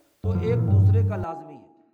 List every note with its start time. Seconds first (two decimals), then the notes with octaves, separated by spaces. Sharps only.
0.24 F#2
0.35 F3
0.46 A#2
0.57 E3
0.68 G2